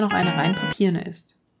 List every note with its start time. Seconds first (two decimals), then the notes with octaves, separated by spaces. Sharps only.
0.11 G#4
0.22 D#3 A#3 C#4 A#4
0.44 A#4
0.53 B4